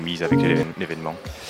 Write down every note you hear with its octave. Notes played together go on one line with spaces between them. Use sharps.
G#4
C#3 A#3 A#4